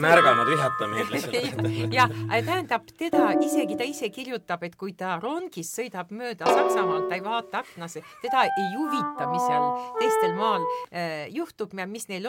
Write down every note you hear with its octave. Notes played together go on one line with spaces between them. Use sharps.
C6 C#6 D#6 E6 G#6 A6
A2 E4
D4 D#4 F4 C#5 D5 F#5
A3 B3 F#4 G4 D5 F5
G5
D4
B3
A4
B4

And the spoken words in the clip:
märganud vihata meid lihtsalt. jah, tähendab, teda isegi, ta ise kirjutab, et kui ta rongis sõidab mööda Saksamaalt, ta ei vaata aknasse, teda ei ei huvita, mis seal teistel maal äh, juhtub ja mis neil